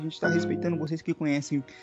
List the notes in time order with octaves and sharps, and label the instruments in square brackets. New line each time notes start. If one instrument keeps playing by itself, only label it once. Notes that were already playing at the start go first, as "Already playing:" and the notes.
[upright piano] G#2 F3 F#6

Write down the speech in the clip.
gente tá respeitando vocês que conhecem